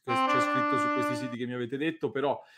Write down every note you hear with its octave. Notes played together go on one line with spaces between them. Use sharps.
C4
D4
D4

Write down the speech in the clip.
c'è, scritto su questi siti che mi avete detto, però